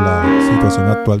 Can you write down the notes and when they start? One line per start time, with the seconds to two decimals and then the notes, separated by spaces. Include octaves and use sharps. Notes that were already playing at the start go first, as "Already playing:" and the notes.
Already playing: G#3
0.22 D#2 C#4
0.56 A#3